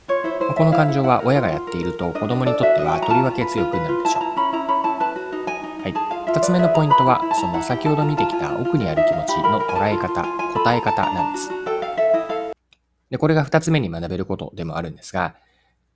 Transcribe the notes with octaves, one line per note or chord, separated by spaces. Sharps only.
F4 C#5
E4 C5
E4 C5
A4 E5
E4 F5
E4 F#5
E4 F#5
A#4
F4
F4
A#4
A#4
A#4
D4 D#5
D4 D#5
A4 D5
F#4 E5
D4 D#5
G5
F#4 G#5
A#5
F4 A5
F4
B4
F4
B4
F4
E4 A5
A5
E4 A#5
C#4 B5
E4 A#5
C#4 B5
E4 A5
B4 A5
F#4
D#4
D#4 G#5
D#4
D#4
G#4 A5
F4 F5
F4 E5
B4 D5
G#4 E5
G#4 A#5
B4 B5
E4
E4
A5
E4 A#5
E4 F#5
G4 G5
A4 A5
F4 A#5
F4 A5
F4 G#5
F4
F4
A#4 G5
D#4 E5
D#4 F5
G4 B5
A#4 B5
A#4 G5
G#5
A4 A5
F4
F4
F4 G#5
F4 G#5
A4 B5
A4 A#5
A4 A5
D4 A#5
D4 A5
F#4
F#4
A4 G5
A4 F5
A4 E5
E4 D#5
A4 F5